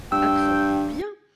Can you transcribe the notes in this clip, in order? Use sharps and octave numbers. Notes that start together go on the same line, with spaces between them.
G2 G5 E6